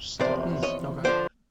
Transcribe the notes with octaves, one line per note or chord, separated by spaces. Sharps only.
E2 C3 F3 C5 D5
C#5 D#5
D3 F3 C5 D5